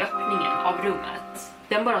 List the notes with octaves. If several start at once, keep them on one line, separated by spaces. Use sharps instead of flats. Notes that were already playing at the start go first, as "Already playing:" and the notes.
G3 C4 F4 D#6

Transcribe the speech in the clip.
öppningen av rummet. Den bara